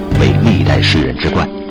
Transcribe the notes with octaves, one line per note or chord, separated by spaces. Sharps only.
G2 D3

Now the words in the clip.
为历代诗人之冠。